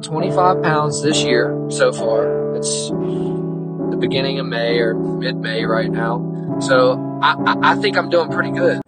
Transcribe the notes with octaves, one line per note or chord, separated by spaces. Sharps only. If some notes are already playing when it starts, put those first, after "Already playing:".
Already playing: D3 A3
D3 A3 E4 G4 D5
D3 A3 E4 G4 D5
D3 A3 E4 G4 D5
E3 G3 C#4 F#4
E3 G3 C#4 F#4
E3 G3 C#4 F#4
E3 G3 C#4 F#4
C#3 G3 C#4 E4
C#3 G3 C#4 E4
C#3 G3 C#4 E4